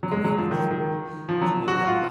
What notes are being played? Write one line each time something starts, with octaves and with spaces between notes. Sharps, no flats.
F#3
G#3
F#3
F3
D#3
D#3
F3
F#3
F#4
F4